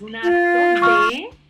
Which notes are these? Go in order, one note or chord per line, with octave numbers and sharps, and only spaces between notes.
F4
C#6 F6